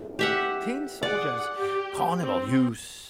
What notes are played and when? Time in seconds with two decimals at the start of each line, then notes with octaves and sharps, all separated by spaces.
0.19 G4 E5 F#5
1.03 G#4 D5 F#5
1.56 G4
2.22 C4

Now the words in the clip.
Tin Soldiers, Carnival Jūs.